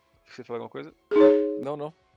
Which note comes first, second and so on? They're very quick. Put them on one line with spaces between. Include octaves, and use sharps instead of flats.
G#4 D#4 C#5